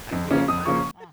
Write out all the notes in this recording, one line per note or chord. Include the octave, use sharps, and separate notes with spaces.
F2
C#3 F3 A#3 C#4
F2 D#6
C#3 F3 A#3 C#4 C#6